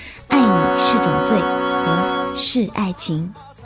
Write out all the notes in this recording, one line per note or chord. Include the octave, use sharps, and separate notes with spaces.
F#3 B3 C#4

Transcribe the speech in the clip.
《爱你是种罪》和《是爱情》。